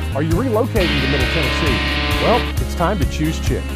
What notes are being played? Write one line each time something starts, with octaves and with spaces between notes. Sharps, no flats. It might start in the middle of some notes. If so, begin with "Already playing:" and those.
D3 D#4